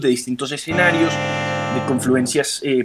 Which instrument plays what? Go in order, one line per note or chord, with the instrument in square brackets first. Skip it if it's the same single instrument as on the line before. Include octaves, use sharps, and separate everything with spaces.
[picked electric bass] G#2 D3 [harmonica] C4 D4 F5